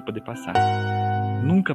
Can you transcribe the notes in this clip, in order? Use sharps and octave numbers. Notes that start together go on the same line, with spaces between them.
G#2 F#4 A#4 F#5